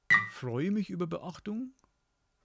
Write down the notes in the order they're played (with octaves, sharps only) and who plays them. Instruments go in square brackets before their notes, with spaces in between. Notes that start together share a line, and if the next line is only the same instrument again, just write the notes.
[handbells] D6 A#6 B6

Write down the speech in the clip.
freue mich über Beachtung